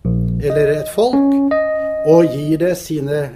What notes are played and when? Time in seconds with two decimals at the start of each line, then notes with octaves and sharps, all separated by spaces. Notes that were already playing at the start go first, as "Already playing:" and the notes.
0.05 A#1
0.50 D#5
1.13 C#4
1.51 D#5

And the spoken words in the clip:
eller et folk og gir det sine